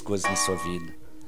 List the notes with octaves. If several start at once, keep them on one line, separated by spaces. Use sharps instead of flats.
B3 D5 G#5 C#6 A#6 D7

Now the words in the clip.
coisas na sua vida.